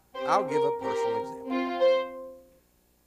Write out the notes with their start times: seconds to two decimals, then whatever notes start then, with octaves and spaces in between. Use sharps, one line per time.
0.15 C4 G4 C5
0.48 A#4
0.81 C4 G4 A#4
1.47 C4 F4
1.80 C5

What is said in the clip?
I'll give a personal example.